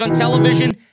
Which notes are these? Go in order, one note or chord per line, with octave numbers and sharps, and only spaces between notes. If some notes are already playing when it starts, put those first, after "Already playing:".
E3
B2 D#3
C#3 E3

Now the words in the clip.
on television,